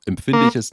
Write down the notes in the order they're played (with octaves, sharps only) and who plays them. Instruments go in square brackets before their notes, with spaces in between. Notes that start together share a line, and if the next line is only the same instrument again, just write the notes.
[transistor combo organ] A#3